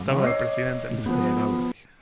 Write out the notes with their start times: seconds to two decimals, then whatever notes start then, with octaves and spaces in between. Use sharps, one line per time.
0.23 C#5 D#5 D6 E6 C7
1.06 F3 B3